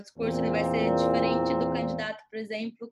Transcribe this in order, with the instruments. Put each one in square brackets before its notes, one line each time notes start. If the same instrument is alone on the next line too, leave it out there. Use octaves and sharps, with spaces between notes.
[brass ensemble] E2 A#2 C4